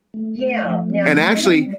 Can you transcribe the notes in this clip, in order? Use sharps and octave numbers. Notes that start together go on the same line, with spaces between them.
A3
A3
F3
C4
A3
C4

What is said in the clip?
yeah. Now, And actually,